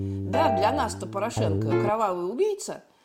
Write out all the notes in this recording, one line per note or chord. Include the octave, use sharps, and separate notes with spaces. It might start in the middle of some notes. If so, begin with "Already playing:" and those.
Already playing: G2
G4 A#4 E5 G5
E2
F2
G2
A2
A2
G2
A2
A#2 C#4 F4 A4